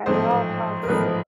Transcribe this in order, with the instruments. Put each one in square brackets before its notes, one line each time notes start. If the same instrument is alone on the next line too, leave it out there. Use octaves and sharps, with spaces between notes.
[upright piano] A1 G#2 F3 A3 C5
A#4
A1 G#2 F3 A3 B4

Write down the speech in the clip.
I love how it's